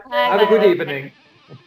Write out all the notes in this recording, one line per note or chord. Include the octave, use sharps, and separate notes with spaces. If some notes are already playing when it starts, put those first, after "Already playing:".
D5
B5
D#5